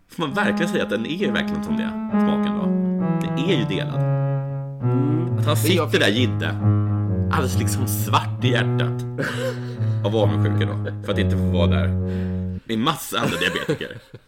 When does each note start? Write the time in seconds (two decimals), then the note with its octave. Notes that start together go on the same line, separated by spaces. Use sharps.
0.32 G#3
1.21 G#3
1.66 A3
2.10 G#3
2.56 F#3
3.00 E3
3.46 D3
3.91 C#3
4.81 B2
5.26 A2
6.16 G#2
6.60 G#2
7.05 F#2
7.50 G#2
7.95 A2
8.40 B2
9.29 B2
9.75 A2
10.20 G#2
11.10 F#2
11.54 F#2
11.99 F#2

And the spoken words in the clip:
Får man verkligen säga att den är verkligen som det, smaken då? Den är ju delad. Att han Men jag- sitter där, Gidde, alldeles liksom svart i hjärtat. Av avundsjuka då, för att inte få vara där med massa andra diabetiker.